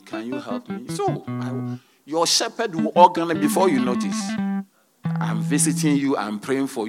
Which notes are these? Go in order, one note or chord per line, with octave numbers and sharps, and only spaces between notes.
E4
D4
B3
G3
E3
D3
B2
A3
G3
E4
G3
A3
G3
A3
G3
A3
G3
A3
G3
A3
G3
A3
G3
E3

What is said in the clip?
Can you help me? So, I, your shepherd will organize before you notice. I'm visiting you, I'm praying for